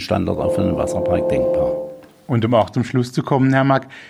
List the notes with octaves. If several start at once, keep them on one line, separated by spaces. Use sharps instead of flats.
D2 D#3 F3 C5